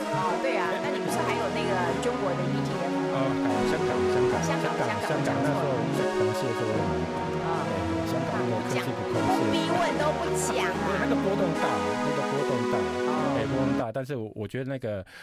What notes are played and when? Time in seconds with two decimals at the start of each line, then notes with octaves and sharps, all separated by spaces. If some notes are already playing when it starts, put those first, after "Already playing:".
Already playing: G#3 D#4 A#4 E5
0.27 F#3 A#3 E4
1.07 E2 B2 A#3 D#4 G#4
1.88 D#2 C#3 G#3 B3
2.69 D#3 F#3 C#4
3.49 F#2 D#3 G#3 B3 F#4
4.29 E3 A#3 D#4 G#4
5.09 F#2 C#3 E3 A#3
5.90 G#3 D#4 F#4 C#5
6.71 E2 D#3 F#3 A#3
7.52 G#2 E3 A#3 E4
8.32 A#2 F#3 B3
9.12 E3 G#3 C#4 E4 A#4
9.93 D#2 D#3 F#3 A#3
10.74 E2 D#3 G#3 C#4
11.54 G#3 B3 D#4 G#4 B4
12.35 G#3 B3 F#4 B4
13.16 E2 C#3 G#3 C#4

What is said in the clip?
哦，对啊， 那你不是还有那个中国的 ETF 吗？啊，港香港香港香港香港那时候在狂泻的时候，我要买一点啊。嘿嘿，香港那个科技股狂泻，不逼问都不讲啊。不是那个波动大了，那个波动大了哦，哎，波动大，但是我我觉得那个